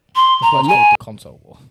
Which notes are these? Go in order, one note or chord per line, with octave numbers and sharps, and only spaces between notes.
C6
A#5
G#5